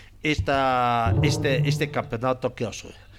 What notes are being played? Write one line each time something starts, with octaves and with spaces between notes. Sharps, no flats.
F#2
A2
D3
D#3
D3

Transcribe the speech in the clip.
esta, este, este campeonato que os